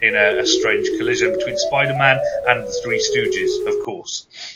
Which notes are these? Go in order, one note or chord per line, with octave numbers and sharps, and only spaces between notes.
B4
A4
F#4
E4
F#4
A4
G#4
F#4
E4
F#4
F#4
C#5
D5
D5
E5
E5
E5
F#5
D5
E5
C#5
D5
C#5
B4
A4
G#4
F#4
F#4
G#4
G#4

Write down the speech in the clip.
in a, a strange collision between Spider-Man and the Three Stooges, of course,